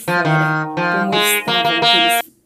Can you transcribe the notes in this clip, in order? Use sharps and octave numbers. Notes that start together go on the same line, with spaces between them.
F3
D#3
F3
G#3
A#3
A#3
A#3